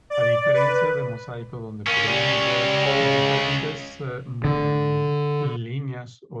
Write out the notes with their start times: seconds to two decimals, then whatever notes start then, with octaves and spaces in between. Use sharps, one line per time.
0.10 D5
0.54 B4
1.87 C#2 A#3 C#4
2.07 G3
2.86 C#3
4.44 D3